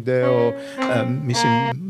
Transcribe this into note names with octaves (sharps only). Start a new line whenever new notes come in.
C#4
C4
A#3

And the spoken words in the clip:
deo, um, mislim,